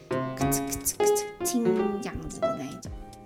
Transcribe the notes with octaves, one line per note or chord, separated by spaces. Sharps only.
C3
C#3
G#4
F4
F#3
G4
E5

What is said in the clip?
咔嚓咔嚓咔嚓听这样子的那一种，